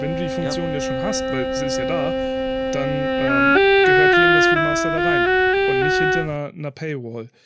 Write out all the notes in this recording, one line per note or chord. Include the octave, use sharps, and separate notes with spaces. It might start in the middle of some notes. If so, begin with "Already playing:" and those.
Already playing: C4
C#4
G4
F#4
F4
E4
F4
F#4
G4
F#4